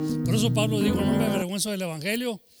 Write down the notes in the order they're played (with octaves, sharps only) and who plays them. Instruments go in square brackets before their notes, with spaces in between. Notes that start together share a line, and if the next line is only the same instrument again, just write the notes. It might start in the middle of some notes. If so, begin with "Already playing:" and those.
Already playing: [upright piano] D#3
[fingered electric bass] B3
B2
B2
D4
D4
[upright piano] G#3
[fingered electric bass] F2 [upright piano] B3
[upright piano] F3
G3
[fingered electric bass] D3
[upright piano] G#3
B3